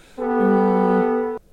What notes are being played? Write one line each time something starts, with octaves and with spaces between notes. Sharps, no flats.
B3 G4 A4 B4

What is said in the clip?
mm,